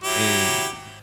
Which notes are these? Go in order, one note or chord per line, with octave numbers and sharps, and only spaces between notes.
F#3 E4 G4